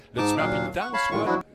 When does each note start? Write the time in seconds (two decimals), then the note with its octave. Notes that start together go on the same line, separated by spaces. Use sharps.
0.18 G#2 D#4 A5 D6
0.38 D#2 A#2 F#3 D4 F5
0.81 F#5 C#6
0.93 C#5 F5 A5 B5
1.11 A2 D#3 G#3 F4 C#6
1.26 F3 F#3 D4 E4 F#4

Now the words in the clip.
L'as-tu mis en pénitence, quoi?